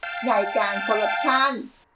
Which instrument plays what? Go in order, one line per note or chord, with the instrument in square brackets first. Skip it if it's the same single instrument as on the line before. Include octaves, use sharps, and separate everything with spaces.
[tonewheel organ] F5 G5 A5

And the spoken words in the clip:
ในการคอร์รัปชัน